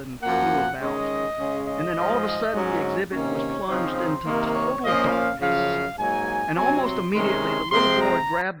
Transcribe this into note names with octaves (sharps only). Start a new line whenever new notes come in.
F#2 F3 A#3 F#5
D#3 G#3 C#4 D#5
C#3 G#3 C#4
D#5
G#2 F3 G#3
G#2 F#3 C#4
C3 D#3 A#3 C#4
C#5
C#3 F3 C4 D#4
C5
C3 D#3 A#3
C#5
A#2 F3 A#3 C#4 D#5
F5
F#2 C#3 F3 F5
G#2 F#3 A#3 D#4 G#5
C3 F#3 C4 G#5
C6
C3 D#3 G#3 C#4 C6
C3 F3 G#3 C4 C6
A#5